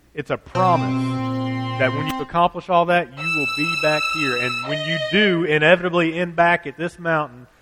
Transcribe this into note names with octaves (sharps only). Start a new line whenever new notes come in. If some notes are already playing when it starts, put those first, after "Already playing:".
B2 C4
A#2
E6
D#5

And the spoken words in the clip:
It's a promise that when you accomplish all that, you will be back here. And when you do inevitably end back at this mountain,